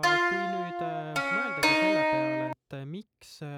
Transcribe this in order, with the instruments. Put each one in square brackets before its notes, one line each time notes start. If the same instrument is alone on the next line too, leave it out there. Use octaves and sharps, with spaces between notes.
[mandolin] F4
C#4
D#4